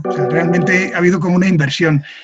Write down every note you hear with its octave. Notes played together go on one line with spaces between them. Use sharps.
F#3 B3 F#4 G4 D5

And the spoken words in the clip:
O sea, realmente ha habido como una inversión